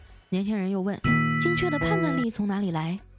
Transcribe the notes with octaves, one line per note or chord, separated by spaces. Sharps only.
A#2 D#3 A#3 E6 B6 D#7
E3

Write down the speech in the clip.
年轻人又问：“精确的判断力从哪里来？”